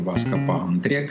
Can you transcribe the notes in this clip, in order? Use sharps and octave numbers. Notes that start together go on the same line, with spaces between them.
A#2
C3
C#3